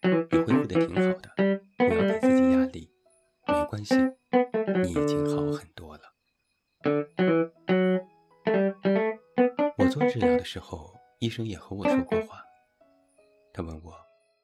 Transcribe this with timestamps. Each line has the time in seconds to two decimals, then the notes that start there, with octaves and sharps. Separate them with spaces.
0.04 F#3
0.12 E3
0.33 E3
0.50 C3
0.54 D3
0.75 E3
0.97 F#3
1.39 G3
1.80 B3
1.91 A3
1.99 G3
2.10 A3
2.23 C4
3.49 D4
3.91 C4
4.33 B3
4.54 A3
4.68 G3
4.75 F#3
4.96 D3
6.86 D3
7.19 F#3
7.28 E3
7.69 F#3
8.47 A3
8.54 G3
8.85 G3
8.96 A3
9.38 B3
9.59 D4
9.80 C4
10.01 B3
10.22 B3
11.85 D4
11.91 C4
12.12 A3